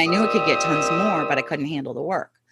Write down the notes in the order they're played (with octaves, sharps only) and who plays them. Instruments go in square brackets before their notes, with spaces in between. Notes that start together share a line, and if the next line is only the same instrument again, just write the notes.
[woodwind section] A#2 D#3 C4 G4 D#6 E6